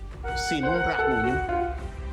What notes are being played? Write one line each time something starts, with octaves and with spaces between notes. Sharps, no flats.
A#4 F#5
C5
A#4
A4
F#4
F4